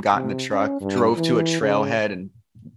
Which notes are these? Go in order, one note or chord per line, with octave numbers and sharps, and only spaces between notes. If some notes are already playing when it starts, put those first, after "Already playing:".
C3
C#4
G2
E3
C#3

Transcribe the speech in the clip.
Got in the truck, drove to a trailhead, and